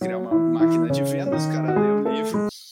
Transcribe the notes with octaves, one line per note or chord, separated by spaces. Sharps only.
F#3 F#4
E3 E4
E3 E4
C#3 C#4
C#4
D#3 D#4
F#4
G#3 G#4
A3 A4
G#3